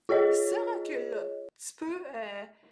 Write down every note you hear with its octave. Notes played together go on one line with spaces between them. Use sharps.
F4 G#4 C#5 D#5